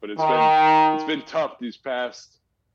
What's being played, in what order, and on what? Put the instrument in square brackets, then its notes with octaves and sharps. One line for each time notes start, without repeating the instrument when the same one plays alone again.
[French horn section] D#3